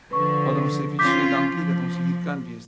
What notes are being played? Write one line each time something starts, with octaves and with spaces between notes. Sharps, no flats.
D3 F3 B4 C#6
C4 C#4 F4 D6 G6 B6
F3